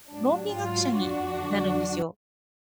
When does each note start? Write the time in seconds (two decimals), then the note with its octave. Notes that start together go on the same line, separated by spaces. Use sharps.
0.11 A2 F#3 D4
0.52 G#2 F#3 F4
0.93 F2 F3 D4 F#4
1.34 F2 D3 F#3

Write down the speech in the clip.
論理学者になるんですよ。